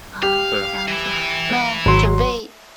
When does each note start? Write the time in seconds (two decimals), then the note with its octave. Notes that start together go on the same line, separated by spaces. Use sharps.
0.23 G4 F5
0.88 E3 E4
1.86 G#1 F#3 C6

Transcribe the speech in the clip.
啊？对这样子。那准备